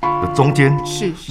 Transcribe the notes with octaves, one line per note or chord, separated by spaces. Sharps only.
D3 F4 B5 C#6